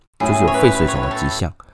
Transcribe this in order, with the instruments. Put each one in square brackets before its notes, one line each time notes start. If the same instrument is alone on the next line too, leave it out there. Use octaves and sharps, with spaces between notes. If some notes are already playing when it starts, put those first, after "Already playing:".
[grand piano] A2 F#3 C#4 E4 [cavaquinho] G#4
[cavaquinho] C#5
B4
C#5
B4
C#5
A4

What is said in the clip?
就是有肺水肿的迹象，